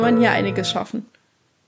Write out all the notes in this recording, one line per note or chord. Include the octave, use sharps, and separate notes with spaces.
A#2 E3 A4 B4 C#5 F5 E6
A2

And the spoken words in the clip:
man hier einiges schaffen.